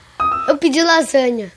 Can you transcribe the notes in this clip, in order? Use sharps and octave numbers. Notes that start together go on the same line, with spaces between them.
D#6
E6